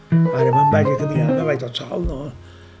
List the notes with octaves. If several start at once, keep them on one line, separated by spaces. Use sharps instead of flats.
E3
B4
A#4
A5
G#2
C5
D#4
D#3
C4
F4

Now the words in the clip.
Ara me'n vaig a caminar, me'n vaig tot sol, no?